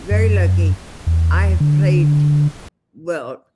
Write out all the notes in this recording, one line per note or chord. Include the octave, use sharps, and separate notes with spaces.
F#2
E2
D3